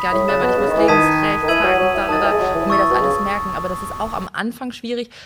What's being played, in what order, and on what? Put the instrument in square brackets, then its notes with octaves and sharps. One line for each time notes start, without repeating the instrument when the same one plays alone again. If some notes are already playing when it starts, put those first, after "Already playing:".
Already playing: [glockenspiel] B5 D#6 B6
[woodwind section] A2
[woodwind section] C#3 [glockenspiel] F#6 A6 E7
[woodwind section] B2
C#3
D#3
E3
[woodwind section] D#3 [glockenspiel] A5 D#6 G#6 B6 D#7
[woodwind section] D#3
[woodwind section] E3 [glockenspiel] E6 G#6 D#7 F#7
[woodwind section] F#3
F#3
E3
[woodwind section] D#3 [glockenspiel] A5 D#6 A6
[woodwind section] F#3
E3
G#3
F#3
E3
[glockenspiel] C#6 E6 A6
[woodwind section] B2
C#3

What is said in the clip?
gar nicht mehr, weil ich muss links, rechts, haken, da, da, da und mir das alles merken. Aber das ist auch am Anfang schwierig